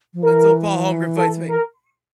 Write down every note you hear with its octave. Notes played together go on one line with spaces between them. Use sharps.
F3
E3 A#4
A4
A#4